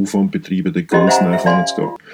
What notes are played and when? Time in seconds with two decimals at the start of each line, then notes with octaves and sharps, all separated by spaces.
0.92 C#4 F4 G4 D#5 G5 C6
1.07 C5 E5 F#5 G#5 A#5
1.33 E5
1.46 D5 F5 G#5 C6
1.83 F4